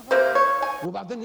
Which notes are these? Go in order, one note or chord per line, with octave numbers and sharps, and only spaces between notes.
C3 A#3 C5
C#5
G#5